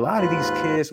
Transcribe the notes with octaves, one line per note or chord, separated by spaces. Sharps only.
D#2 G#2 F4 B4 F#6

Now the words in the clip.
lot of these kids,